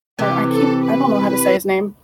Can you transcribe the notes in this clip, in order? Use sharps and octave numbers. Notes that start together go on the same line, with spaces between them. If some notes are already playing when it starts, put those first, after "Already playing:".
C3 E3 G4
A4
B4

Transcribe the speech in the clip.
or I keep I don't know how to say his name.